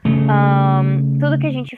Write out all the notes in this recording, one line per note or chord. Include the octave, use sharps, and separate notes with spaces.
C#3 A3